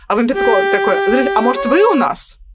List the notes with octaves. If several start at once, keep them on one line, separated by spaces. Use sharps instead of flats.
G4
C#5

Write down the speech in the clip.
А Вимпелком такой, здравствуйте, а может вы у нас?